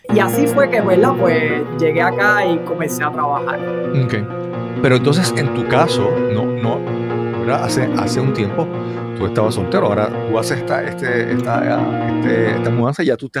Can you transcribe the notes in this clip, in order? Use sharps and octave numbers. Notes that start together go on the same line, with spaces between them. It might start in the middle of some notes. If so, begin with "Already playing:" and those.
A#2 G#3
F3 A#3
A#3
F3 G#3
A#2 G#3
F3
B2 F#3
A#3
B2
B3
B2 F#4
G#4
B2
G#4
B2 A#4
B4
B2
D5
F3 B4
F3
B2
B2
F3 B4
D5
F3
B4
B2
B2
F3
A#2
B2
B2
A#2
A#2
G#4
B2 A#4
B4
B2
B4
B2 B4
B2
F3 G#4
A#2
A#2 G#4
A#2
F3 F4
D#4
A#2 D4
B3
B2 A#3
G#3
B2 G#3
G#3
F3
A#2
A#2
A#2
B2 F#3
A#3
B2
F#3
A#2
A#2 A#3
F3
F3
F3
A#2
B2 B3
B2 D4
A#2 D#4
F4
A#2
D#4
F3 B3
A#2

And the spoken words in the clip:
Y así fue que, ¿verdad? Pues llegué acá y comencé a trabajar. Ok. Pero entonces, en tu caso, no, no, ¿verdad? Hace, hace un tiempo tú estabas soltero, ahora tú haces esta, este, esta, este, esta mudanza, ya tú te